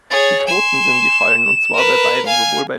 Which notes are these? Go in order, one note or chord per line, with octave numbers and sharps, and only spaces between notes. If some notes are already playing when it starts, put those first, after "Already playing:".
G#4 C#5 A6
G#5 C6 E7
A#4 B4
F5 G#5